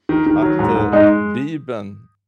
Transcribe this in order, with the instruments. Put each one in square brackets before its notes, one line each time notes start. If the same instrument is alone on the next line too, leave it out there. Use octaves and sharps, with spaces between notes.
[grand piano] D#3
D#3
F#3
G#2
G#2
[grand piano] G#3 [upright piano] D#4